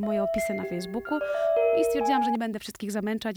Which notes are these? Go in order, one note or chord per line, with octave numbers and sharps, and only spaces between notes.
E5
C7
G4
F6
D5
E5
A#4
G#5